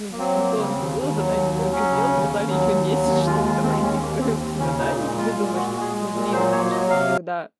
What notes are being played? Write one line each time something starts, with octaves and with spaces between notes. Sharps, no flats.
A#3
F#3 C4
A#3
C#3
D#2
D#2
F#3
D#2
F#3
F#3 C#4
C#3
D#2
D#2
F#3
D#2
F#3
D#2
G#3 F4
D#2 F4
G#3 C4
D#2 C#4
D#2 A#3
D#2 C4
D#2 C4
C#3 C#4
A#2 D#4
G#3
G#3 F4
A#2
G#3 F#4
G#3
G#4
G#3
A#2
F#3 C5
A#3 C#5
F#3 D#5
C3 F5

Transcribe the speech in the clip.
на дистанционке было, задание только сделал, прислали еще 10 штук там каких-то заданий. Ты думаешь, ну блин, я же мог тогда,